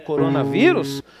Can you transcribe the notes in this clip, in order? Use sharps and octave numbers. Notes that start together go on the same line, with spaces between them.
C#3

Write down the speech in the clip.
coronavírus,